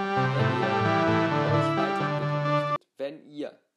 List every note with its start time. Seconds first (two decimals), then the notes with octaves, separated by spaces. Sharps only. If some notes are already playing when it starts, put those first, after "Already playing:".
Already playing: G3
0.17 C3
0.39 A2
0.62 G3
0.85 E3
1.08 A2
1.31 D3
1.54 E4
1.77 G3
2.00 D3
2.22 D3
2.45 D4